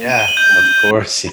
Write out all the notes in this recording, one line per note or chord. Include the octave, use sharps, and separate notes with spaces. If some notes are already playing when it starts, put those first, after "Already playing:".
D#7
G7
F#7
G6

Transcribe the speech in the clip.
Yeah, of course.